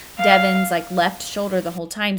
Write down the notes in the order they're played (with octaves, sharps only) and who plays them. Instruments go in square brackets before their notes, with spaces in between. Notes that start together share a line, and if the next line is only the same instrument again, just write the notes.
[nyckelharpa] F5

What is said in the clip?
Devin's like left shoulder the whole time.